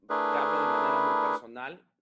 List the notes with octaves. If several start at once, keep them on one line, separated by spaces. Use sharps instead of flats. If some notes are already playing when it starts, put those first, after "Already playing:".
A3 D4 E4 G#4 A#4 B4